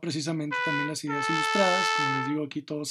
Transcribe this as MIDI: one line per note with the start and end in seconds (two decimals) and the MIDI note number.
0.51 0.90 71
1.09 2.38 69